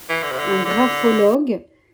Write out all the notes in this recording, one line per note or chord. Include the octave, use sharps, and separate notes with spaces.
E3
D3
C3
D3
D3